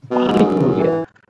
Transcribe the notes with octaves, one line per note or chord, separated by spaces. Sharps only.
B2
G#2
F#2
E2
F#2
E3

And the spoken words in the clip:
paling mulia.